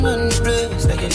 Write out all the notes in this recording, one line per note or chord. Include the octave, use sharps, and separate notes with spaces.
E2 A#4 F#6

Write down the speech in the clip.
run the place like you